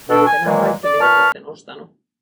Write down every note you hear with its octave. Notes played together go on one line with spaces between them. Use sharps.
B2 D4 A4
G#5
A#2 D#3 E3 F#3 G#3 A#3
D5
A#2 B4 A5 C#6 F6